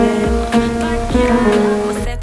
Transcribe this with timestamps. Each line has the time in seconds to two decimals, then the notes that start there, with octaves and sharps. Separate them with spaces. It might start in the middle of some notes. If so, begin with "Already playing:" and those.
Already playing: G#3 A#3
0.54 A#3
1.14 B3
1.29 A#3
1.45 G#3